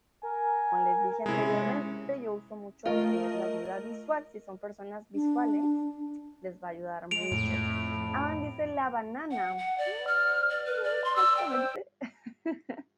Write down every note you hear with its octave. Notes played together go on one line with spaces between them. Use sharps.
A#4 G#5
C3 G#3 C#4 E4
A3 F4 A#4 D#5
D4
G#3 D7 F7
F2 A2
F#5
F#5
D5
F6
D5
B4
D5
C6
E6
G5
C5